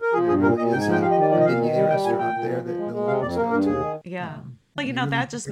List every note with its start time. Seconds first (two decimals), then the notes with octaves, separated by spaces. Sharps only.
0.02 A#4
0.13 F3 G#4
0.28 G2 G#4
0.42 A#2 A#4
0.57 A#2 D#5
0.72 G#2 G5
0.81 G#5
0.86 F3
0.92 G5
1.02 G3 F5
1.11 D#5
1.16 D#3 D5
1.30 F3 D5
1.40 D#5
1.45 A#2 F5
1.60 D#3
1.75 G3
1.89 G3 G5
2.04 A#2 G#5
2.18 A#2 G5
2.33 A#2
2.49 F3
2.63 F3
2.78 G#3
2.93 G#3
3.07 C3 F5
3.22 F2 D5
3.37 A#3 A#4
3.51 G2 A#4
3.66 D#2 G#4
3.80 D#3